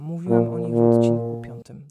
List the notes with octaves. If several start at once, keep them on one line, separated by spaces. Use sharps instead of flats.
A#2
A#2